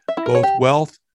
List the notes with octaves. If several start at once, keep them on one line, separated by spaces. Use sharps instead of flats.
E5
E4
A#4
C#5
G4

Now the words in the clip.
both wealth